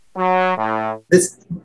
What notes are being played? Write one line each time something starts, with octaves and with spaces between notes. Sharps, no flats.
F#3
A2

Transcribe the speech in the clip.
this